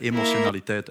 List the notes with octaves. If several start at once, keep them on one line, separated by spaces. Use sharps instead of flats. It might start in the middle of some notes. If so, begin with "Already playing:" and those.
A#3 E4 A#4 E5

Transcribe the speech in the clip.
emotionaliteit